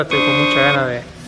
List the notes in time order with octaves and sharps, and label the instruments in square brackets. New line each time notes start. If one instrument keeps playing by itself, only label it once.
[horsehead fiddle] D4 C5 [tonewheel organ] C#6 D#6